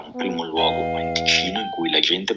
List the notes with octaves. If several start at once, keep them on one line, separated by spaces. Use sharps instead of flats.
B3
E2 B4 D#5 F5 G5
G5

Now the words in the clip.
un primo luogo qua in Ticino in cui la gente